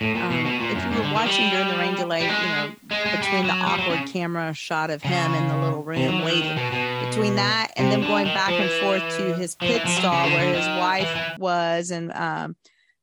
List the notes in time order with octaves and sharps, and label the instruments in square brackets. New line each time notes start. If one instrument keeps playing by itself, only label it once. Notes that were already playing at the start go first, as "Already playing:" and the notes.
[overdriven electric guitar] A2
A#2
B2
B2
A#2
F#2
G#2
D3
D#3
G3
G3
G#3
G#3
G#3
G3
F#3
G3
F#3
C#3
C#3
C3
F#3
E3
D#3
D#3
B2
B2
C3
D3
D#3
F3
E3
F3
E3
F3
F#3
C#3
D3
D3
D#3
E3
E3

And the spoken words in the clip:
um, if you were watching during the rain delay, you know, between the awkward camera shot of him in the little room waiting, between that and them going back and forth to his pit stall where his wife was, and um,